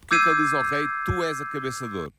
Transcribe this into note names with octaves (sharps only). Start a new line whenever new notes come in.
D6 E6 G6 G#6 C7 D#7